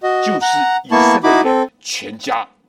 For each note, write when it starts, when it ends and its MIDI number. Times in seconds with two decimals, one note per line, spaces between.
0.03 0.36 66
0.03 0.36 75
0.42 0.77 78
0.42 0.77 82
0.92 1.16 58
0.92 1.16 59
0.92 1.16 64
0.92 1.16 81
0.92 1.16 85
1.24 1.41 63
1.24 1.41 64
1.24 1.41 66
1.24 1.41 83
1.24 1.41 86
1.45 1.63 60
1.45 1.63 69